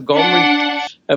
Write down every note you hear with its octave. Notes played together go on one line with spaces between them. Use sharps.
D4 F#5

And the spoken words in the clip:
government uh,